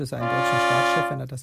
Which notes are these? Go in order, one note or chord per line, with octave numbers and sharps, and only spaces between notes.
C#4 F4 D5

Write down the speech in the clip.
es einen deutschen Staatschef, wenn er das